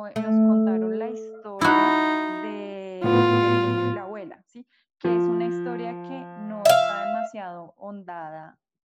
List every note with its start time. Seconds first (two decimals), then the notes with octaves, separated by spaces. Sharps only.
0.16 A3
1.61 D#4 E4 F#4
3.04 A2 B3 F4
5.04 F3
6.65 E5 F5